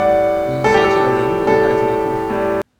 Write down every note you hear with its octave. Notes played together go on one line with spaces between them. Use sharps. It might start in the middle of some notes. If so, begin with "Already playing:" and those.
Already playing: A2 G3 D5 F#5
A2 G3 A4
G4
A4
A2 G3 A4
A2 G3